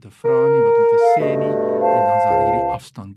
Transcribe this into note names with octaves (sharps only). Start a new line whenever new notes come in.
A#4
A4 F5
G2 B2 A3 D#5
C5 F5 A5
C#2